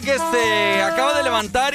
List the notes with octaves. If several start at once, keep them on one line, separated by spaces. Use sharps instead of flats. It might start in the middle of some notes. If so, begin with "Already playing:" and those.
E4